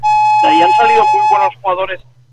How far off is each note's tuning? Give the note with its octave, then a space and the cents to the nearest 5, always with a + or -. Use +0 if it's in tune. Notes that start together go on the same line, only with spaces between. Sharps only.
G#5 +40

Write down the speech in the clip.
de ahí han salido muy buenos jugadores